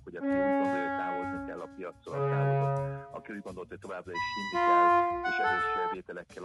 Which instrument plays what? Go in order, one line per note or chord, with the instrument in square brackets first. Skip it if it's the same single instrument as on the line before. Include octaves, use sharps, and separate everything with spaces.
[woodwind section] C#4
C#3
[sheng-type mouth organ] B5
F4
F#5
A4